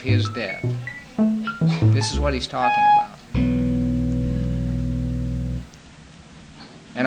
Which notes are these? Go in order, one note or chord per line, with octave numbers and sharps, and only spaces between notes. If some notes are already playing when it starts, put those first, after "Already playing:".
G#2
E6
C#7
B2
B6
A3
F6
E3
A2
A5
C#2
G#5
B1 E3 F#3 B3